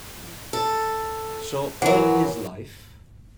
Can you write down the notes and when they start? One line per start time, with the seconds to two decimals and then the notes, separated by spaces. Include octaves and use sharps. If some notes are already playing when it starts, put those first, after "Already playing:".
0.53 A4
1.82 E3 F#3 A#4 F#5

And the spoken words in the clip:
Mm. So all his life